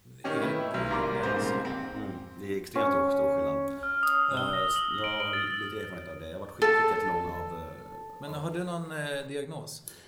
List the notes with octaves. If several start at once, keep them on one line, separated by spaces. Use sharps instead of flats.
D#3 C#4 G4
A3 E4 B4
B1
C2 A#3 A#5 C6 D6
D#1 G#2 C#3 A#3 C4 C5
C4
C#4
F6
D#6
E6
G7
A#6
F#7
D7
D7
A6
A4 A5